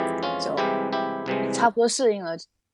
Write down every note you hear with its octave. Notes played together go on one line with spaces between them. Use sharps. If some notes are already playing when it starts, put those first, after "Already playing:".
Already playing: F2 E3 G#3 E4 G4
C#4 F4
C2 C3 E3 G#3 E4 G4
E4 G4
C2 C3 E3 G#3